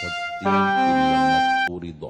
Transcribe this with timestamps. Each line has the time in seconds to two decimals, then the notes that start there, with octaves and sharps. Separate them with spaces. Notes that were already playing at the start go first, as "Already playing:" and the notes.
Already playing: F5
0.45 G3 G5
0.75 C4